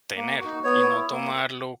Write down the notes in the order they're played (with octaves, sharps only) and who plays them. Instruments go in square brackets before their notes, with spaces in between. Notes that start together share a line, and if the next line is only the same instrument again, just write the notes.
[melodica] A#3
D#4 F#4
B3 C#5
E4
A#3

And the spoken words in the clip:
tener y no tomarlo